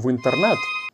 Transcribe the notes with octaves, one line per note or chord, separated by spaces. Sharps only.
C6 D#6